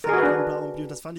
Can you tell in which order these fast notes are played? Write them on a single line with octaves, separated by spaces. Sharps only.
A#4 G#4 F#4 B4 D4